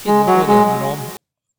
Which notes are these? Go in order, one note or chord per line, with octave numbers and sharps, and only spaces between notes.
G#3
F#3
G#3